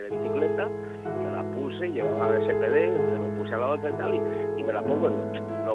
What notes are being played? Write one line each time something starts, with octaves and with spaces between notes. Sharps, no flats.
G#2 E3 G#4
A4
G#4
G#2 E3 F#4
G#2 E3 G#4
G#4
A4
G#4
A4
G#2 E3 G#4
G#2 E3 F#4
A4
G#4
A4
G#4
C#4
A3
G#2 E3 B3
E4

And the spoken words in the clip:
de bicicleta, me la puse, llevaba SPD, entonces me puse a la otra y tal, y, y me la pongo y digo, no